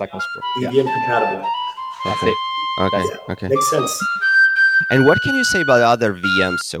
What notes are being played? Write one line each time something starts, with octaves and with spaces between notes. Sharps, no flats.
F6
B5
A5
A#5
B5
C6
C6
D6
D#6
F6
G6
G6
F#6
F6